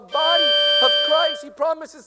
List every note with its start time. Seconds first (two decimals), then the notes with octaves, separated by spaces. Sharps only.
0.15 D5 G6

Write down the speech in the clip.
body of Christ. He promises